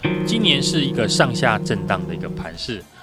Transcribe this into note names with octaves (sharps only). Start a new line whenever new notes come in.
D#3 F3 F#3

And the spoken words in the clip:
今年是一个上下震荡的一个盘势，